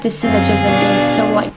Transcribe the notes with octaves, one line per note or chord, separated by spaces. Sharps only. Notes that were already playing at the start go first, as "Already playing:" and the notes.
F#2 C4 G#4 F5
B2 D4